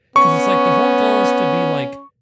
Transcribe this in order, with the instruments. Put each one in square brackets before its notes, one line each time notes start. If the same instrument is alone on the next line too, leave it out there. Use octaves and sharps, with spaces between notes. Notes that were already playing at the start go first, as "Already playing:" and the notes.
[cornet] B3 [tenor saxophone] C#4 [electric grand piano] C#6